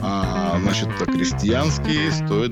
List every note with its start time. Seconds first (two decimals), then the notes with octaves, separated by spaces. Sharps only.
0.23 A#1
0.35 G3
0.53 F#2
0.66 A2
0.89 G2
1.08 C4
1.30 C2
1.48 F2
1.68 C#2
1.84 A3
1.96 G2
2.11 D#3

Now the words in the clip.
А, значит, крестьянский стоит